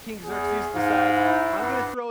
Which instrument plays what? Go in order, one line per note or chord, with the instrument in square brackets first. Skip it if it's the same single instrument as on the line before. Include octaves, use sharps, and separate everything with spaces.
[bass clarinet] E2 [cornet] G#4
[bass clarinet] G#2 [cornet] F5
[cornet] E4
[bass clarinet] G2 [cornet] F#5